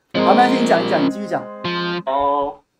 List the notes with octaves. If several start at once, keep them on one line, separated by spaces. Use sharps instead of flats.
F3 G#3 C4 A#4
F3